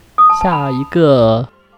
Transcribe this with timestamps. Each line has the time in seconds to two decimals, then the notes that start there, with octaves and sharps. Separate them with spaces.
0.18 D#6
0.30 A5
0.41 A5
0.52 B5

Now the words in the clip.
下一个